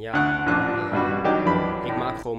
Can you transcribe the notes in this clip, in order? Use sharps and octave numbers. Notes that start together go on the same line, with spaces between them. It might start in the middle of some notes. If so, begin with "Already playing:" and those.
D2 F#5 F#6
A1 A#2 F3 D4 F#6
G2 B2 G3 F#4
D#3 F#3 D4 D#4 G4
F2 E3 D4 B5
A2